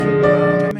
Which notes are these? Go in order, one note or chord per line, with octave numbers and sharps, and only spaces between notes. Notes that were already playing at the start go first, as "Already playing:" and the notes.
Already playing: D3 F3 G#3 D#5
D5